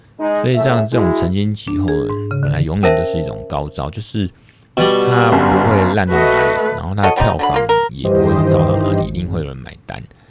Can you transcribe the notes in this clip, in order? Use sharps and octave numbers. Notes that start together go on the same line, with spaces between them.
G#3 D#4
F#2 A2 A3 G#4 E5
G#3 E4 F#4
D4
G#4
G#2
C#3
D3
C#4 A#4 C5 E5 A5
B2 G3
G1 F#2
A3 F#4 B4 D#5
F#4 A4 C#5 D#5
F#3 G3 C4 D#4
D3 F#3 B5
A#3 F4
A#4
G2 D#3 E3 G4 C5 D#5
G#1